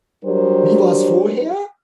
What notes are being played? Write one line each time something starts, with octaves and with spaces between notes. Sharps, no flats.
F#3 G3 D4 G4 A#4 C5